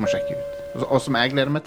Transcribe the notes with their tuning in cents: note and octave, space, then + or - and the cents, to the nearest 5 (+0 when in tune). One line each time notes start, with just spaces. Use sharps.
C#5 +45